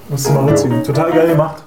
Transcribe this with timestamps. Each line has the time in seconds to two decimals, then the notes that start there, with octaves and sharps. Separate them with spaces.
0.25 C#2 C#3 E3 A3 G#4 A#4
0.48 D4 E4
0.71 C#4 D#4
0.93 D4 E4
1.11 D#4 F4
1.28 D4 E4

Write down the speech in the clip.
Musst du mal reinziehen. Total geil gemacht.